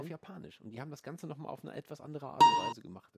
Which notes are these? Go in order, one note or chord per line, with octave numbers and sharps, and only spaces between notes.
A#5